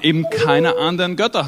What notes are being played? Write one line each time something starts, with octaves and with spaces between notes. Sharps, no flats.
E5
A4
A#4
B4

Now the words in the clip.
eben keine anderen Götter